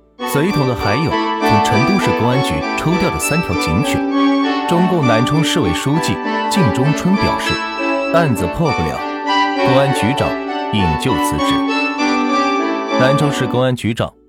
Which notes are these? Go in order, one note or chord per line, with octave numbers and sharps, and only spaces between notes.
B3 F#4 A4 C#6
D4 G4 D6
B3 F#4 A4 D6
A3 E4 A4 B5
A3 D4 F#4 A4 D6
B3 E4 G4 D6
B3 E4 A4
C#4 F#4 A4 C#6
A3 E4 G4 D6
B3 E4 A4 D6
D4 G4 E6
B3 D4 A4 D6
C#4 G4
C#4 G4 C#6
D4 F#4 A4
A3 D4 F#4
D4 G4 D6
D4 A4 D6
D4 G4 C#6
B3 E4 G4 A5
A3 D4 A4 B5
C#4 G4
A3 D4 A4
A3 C#4 E4 A4 D6
A3 E4 A4 E6
C#4 E4 G4 E6
C#4 G4
A3 D4 A4
B3 F#4 A4 D6
D4 G4
D4 G4 B5
C#4 F#4 A4 G5
D4 F#4 A4 F#5
C#4 G4 E5
D4 G4 F#5
B3 F#4 A4 A5
D4 F#4 A4 B5
C#4 G4 C#6
D4 A4 E6
B3 D4 G4 D6
C#4 G4 D6
A3 E4 A4
A3 C#4 E4 A4 D6
B3 D4 F#4 A4